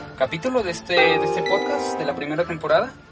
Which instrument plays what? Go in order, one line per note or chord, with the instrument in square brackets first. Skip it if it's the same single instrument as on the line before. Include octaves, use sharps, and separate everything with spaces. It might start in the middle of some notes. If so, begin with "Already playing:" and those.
[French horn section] F3 D4 [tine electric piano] G4 [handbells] A#4 G#5 [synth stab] G5 D6 D#6
[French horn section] B3 C4 D#4 [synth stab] B6